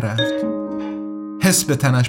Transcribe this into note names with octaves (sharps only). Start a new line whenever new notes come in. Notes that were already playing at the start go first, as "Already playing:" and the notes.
D#4 C#5
G#3
D#4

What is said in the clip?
رفت. حس به تنش